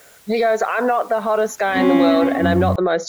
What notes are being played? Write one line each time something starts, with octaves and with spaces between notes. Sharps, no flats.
C4 C#4
F#2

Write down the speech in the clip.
he goes, I'm not the hottest guy in the world and I'm not the most